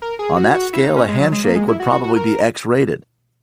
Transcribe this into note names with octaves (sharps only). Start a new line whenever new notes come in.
A#4
G#4
F#4
F#4
E4
D#4
C#4
G#3
F#3
G#3
A#3
G#3
E4
F#4
F#4
F#4
A#4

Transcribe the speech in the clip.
On that scale, a handshake would probably be X rated.